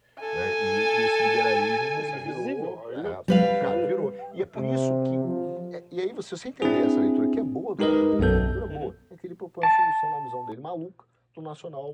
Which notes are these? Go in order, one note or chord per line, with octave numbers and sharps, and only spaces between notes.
A4 G#5
G3 B4 F5
C3
F3
C4 D4 E4 G#4
G#3 D#4 G4 A#4 B4 D#5
B1 F#2 B3 A4 G6
A5